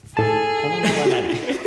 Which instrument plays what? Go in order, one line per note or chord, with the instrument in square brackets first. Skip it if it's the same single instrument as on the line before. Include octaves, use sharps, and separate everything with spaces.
[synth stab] A2 A5 [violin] G#4 [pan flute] A4